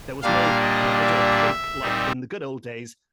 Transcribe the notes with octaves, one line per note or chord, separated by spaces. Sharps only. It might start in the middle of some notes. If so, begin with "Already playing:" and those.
A#2 G3 A#3 D4 F5
D#5
E5
A#2 G3 C4 D#4